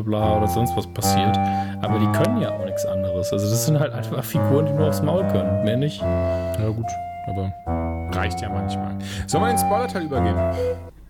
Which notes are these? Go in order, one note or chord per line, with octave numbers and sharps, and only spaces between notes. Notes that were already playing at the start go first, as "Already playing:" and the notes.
F2 G5
G2 G5
G#2 F#5
E5
D#5
C#5
D5
A#2
A2
G#2 C#5
G2
G2 D#5
F2 E5
F5
E2 F#5
F2
G2
F#2 G5
F2 F5
E5
B4